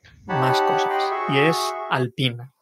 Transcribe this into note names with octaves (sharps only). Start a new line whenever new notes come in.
D#4 G4 C#5 F#5 A5 B5
G4 D#5 G5 B5 C6
F#4 G#4 E5 C#6